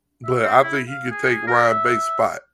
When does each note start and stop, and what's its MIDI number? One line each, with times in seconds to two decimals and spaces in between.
0.25 0.40 76
0.43 0.55 60
0.62 0.79 64
0.89 1.09 77
1.11 1.47 68
1.48 1.69 70
1.70 2.25 76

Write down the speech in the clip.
but I think he could take Ryan Bates' spot